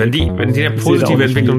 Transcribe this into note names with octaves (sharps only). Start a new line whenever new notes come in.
E2
F#2
G#2
A2
A2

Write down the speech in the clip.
wenn die, wenn die eine positive Entwicklung